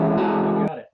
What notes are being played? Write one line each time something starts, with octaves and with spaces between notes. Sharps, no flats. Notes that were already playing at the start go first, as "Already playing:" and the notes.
Already playing: E3 G#3 C#4 E4
F#4